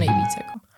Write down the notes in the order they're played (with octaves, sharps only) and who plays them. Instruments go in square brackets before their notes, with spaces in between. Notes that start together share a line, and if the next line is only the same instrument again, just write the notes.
[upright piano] G#5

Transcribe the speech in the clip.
nejvíc. Mm-hmm. Jako.